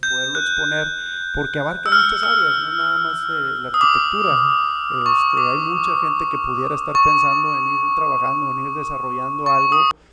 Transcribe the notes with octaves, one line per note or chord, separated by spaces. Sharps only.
G6
F#6
E6
F6
E6
D#6
D6
C#6
D6
C#6
C#6
D#6